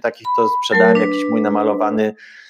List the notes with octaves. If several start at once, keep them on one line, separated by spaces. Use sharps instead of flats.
B5
F#3 A3 A#4
D4 B4